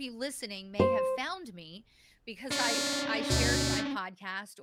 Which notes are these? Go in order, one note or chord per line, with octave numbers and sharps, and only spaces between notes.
C5
C#4 D4 F4
D2 B2 A3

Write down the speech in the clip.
you listening may have found me because I I shared my podcast